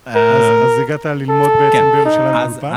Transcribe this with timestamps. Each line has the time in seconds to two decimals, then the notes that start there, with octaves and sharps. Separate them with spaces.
0.16 A#4
1.29 A4
2.06 D#4